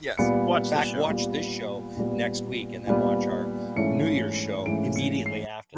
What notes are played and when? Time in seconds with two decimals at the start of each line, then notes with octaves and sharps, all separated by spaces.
0.17 A#2 G3 B3 C#7
1.07 A#2 G3 B3
1.97 A#2 G3 B3
2.87 A#2 G3 B3
3.76 G#2 E3 A3 C#4 C#7
4.07 C#7
4.36 C#7
4.66 G#2 E3 A3 C#4 D7
4.96 C#7
5.26 C7